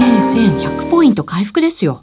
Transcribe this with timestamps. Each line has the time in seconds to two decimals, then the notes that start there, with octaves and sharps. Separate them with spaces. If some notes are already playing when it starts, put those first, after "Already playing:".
0.01 D#1 G3 C4 G4 A#4 D5 G#5
0.34 D#2 D#3 G4 D5 G6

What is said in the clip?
ねえ、1100ポイント回復ですよ。